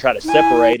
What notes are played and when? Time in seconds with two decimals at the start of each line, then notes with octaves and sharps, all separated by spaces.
0.24 D#4
0.28 E4 G#5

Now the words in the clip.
try to separate